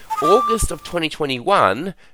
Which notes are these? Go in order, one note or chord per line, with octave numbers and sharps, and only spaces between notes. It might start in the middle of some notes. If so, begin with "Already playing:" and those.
A5
D#6
D6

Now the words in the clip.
August of 2021